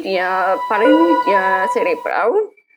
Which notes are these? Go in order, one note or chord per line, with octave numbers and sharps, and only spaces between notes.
B5
C5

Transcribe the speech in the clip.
tinha paralisia cerebral